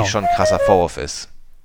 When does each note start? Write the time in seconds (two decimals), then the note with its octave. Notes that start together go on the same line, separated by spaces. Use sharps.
0.23 F5
0.41 D#5
0.58 C#5